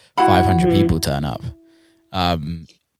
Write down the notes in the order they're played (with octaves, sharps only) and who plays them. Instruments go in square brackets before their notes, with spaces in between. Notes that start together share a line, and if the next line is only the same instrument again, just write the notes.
[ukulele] E4 F#4 F#5 B5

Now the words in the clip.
500 Mhm. people turn up? Um,